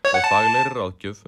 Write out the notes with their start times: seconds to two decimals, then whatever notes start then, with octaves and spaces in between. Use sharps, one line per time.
0.05 C#5
0.14 F#5
0.24 A5